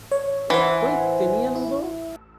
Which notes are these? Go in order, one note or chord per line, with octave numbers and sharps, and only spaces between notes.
C#5
E3 C5 F#5 G#5
E4